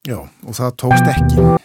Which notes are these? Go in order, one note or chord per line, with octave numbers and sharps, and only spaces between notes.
B2 F3 G5
D#2 B2
E3 G4